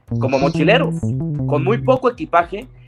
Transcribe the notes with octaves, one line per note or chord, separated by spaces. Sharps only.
A#2
E3
E3
A2
C3
E3
D3
C3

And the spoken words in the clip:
como mochileros, con muy poco equipaje